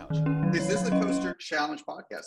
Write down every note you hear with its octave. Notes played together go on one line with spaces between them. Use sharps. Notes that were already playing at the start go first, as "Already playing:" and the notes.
D#3
C#4
F#3
F#3 C#5
F#3
C#4 D#5
C#4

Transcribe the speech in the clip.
it challenge. This is the Coaster Challenge podcast.